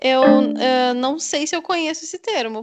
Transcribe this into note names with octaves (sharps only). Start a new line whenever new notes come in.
A3 D4 D5